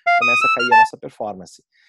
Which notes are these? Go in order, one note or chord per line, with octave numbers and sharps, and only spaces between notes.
F5
D#6
E6
F6
A5